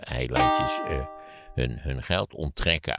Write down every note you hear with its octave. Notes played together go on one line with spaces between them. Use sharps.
D#4 G4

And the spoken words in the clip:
eilandjes uh, hun, hun geld onttrekken